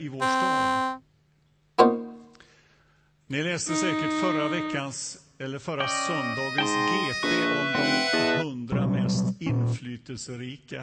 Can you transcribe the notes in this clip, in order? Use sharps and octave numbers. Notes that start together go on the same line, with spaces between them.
C4
A#3 B3 C#4 D#4 F4 C5
D#4
C#4 D5 D#5 G5
G#2 D#5 G5 A5 C6
A#1 B4 E5 C#6
F1 C4 F#5 G5
E2 A4 D#5 A5
B2 F#3 G3
A#2 C#4